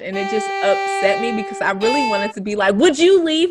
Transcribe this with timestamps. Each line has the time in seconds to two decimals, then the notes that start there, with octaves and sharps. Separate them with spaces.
0.13 G4
1.81 A4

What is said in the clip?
And it just upset me because I really wanted to be like, Would you leave